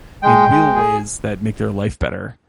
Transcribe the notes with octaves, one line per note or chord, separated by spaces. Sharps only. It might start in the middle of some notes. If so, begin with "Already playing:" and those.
G#3 G5
G#3
G#4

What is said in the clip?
in real ways that make their life better.